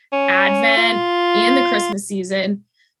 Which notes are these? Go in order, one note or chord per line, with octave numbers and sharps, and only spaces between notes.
C#4
F4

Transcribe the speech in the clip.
Advent and the Christmas season.